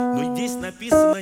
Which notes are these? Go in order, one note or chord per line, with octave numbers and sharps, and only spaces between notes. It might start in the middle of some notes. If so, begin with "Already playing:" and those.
Already playing: B3
D#4